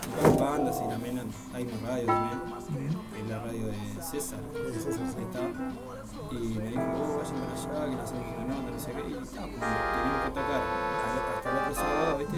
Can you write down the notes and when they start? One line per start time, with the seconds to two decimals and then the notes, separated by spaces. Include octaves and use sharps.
0.18 A#2 D3 D#3
0.54 B1 B2 D#3 E3 F4 F#4
2.08 F4 D#5 G5 B5 E6
4.53 A#4
4.72 E4
4.84 E4
4.98 C4
5.16 F#3
5.37 F4
5.56 C4
6.76 F1 E4
9.61 F4 G4 G#4 A#4 D#5
10.36 F3 A4 B4 C#5
11.45 G#3 C#4 G4 D5
11.76 F2 G#2 C4 F4 D5 D#6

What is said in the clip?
hay bandas y también hay una radio también, es la radio de César. De César, sí. Está. Y me dijo, oh, vayan para allá, que le hacemos una nota, no sé qué. Y está, como teníamos que tocar hasta el otro sábado, ¿viste?